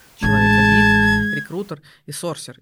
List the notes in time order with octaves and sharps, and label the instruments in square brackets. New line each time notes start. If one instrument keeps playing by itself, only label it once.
[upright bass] A1 D4 [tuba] G#3 [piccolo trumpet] A5 [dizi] G#6